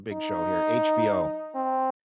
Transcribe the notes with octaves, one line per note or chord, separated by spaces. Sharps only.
D#4
C4